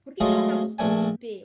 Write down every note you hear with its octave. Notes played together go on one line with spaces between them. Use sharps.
F#3 G#3 A3 F4 D#5
A#1 A3 D4 G#5